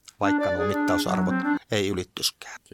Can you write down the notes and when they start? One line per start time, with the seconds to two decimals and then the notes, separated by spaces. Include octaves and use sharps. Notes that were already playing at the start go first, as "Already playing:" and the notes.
0.23 D4
0.40 D5
0.58 G#4
0.73 D4
1.06 F#3
1.29 C4
1.44 D4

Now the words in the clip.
vaikka nuo mittausarvot ei ylittyskään.